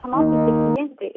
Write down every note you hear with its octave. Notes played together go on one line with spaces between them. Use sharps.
D#3 A#3 D#4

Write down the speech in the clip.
llamados del cliente,